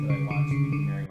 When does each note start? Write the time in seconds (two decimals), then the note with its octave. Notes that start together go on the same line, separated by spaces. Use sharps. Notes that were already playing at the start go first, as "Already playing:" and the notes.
Already playing: D3
0.10 C#3
0.31 D3
0.51 C#3
0.72 D3